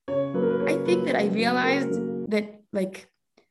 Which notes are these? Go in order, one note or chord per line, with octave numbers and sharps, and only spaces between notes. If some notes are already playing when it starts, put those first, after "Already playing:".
C#3 C#5
F#3 A#3 B4
A#4
B4
C#3 C#5
F#3 A#3 B4
C#3
F#3 A#3
C#3 A#4
F#3 A#3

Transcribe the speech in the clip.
I think that I realized that like